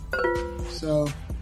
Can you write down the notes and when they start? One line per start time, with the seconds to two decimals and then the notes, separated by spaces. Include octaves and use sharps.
0.13 C5
0.19 B4
0.24 F4